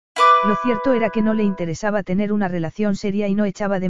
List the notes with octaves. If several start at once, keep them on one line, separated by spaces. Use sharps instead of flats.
E4 B4 D6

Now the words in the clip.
Lo cierto era que no le interesaba tener una relación seria y no echaba de